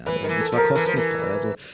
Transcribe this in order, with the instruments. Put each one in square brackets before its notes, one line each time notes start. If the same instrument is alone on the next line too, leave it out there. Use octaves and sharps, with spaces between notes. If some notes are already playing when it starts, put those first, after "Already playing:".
[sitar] E3 [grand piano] B4
[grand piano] B4
[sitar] D#3 [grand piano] A#4
[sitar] E3
[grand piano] A4
[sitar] F3
[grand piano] A#4
[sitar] E3 [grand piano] B4
[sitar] F3 [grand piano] B4
[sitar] E3 [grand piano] A#4
[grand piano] B4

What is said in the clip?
anderen. Und zwar kostenfrei. Also